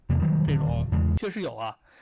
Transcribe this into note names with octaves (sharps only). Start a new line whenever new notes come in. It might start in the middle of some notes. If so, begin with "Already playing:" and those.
E2 C3 A#3
D#3 F#3 G3
D1 D3
D#1
E2 C#3 G#3